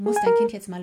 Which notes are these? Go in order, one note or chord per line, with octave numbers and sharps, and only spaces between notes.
G#4
G#5
A#4